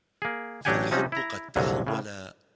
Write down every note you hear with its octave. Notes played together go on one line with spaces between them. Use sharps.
A#3 G#4
A1 F#3 D4 G4 F#5 G#5
C3 F3 C#4 D#4 F#4
E4 A#5
C2 F2 A#2 D3 F#3
A2 C#3